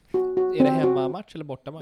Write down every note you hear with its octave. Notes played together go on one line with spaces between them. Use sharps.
F#4
F#4
C4
F#4